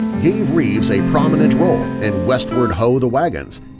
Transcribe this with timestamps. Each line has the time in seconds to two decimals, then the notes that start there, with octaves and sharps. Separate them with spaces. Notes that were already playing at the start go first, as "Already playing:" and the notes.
Already playing: A3 B3
0.12 C3 G3
0.76 A3
0.98 F3
1.18 G3
1.39 A3
1.60 B3
1.81 C4
2.03 D4
2.51 E4